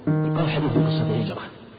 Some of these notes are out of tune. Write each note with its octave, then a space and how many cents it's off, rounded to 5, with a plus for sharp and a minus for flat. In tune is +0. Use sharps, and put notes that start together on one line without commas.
D#3 -10
D#3 +20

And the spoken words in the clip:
قال حديث في قصة الهجرة.